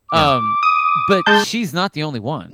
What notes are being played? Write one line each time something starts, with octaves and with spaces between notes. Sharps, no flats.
D6
D#6
G#3 A5 G6 G7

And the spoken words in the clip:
Yeah. Um, but she's not the only one.